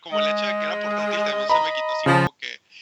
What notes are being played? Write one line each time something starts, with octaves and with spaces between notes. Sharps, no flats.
G#3 D#5
D#5 A#5 B5
C#3 F3